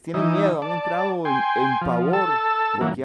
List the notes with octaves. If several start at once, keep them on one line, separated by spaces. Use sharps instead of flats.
E3 D#4
D5 A5
G5 G#5 C6
F3
A4 A5 E6
E3 F#3 A#3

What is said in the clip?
tienen miedo, han entrado en, pavor porque